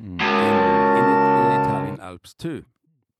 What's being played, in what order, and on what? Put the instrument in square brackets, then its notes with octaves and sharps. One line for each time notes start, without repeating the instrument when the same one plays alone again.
[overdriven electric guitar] C#2 [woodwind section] F#4 A#4 A5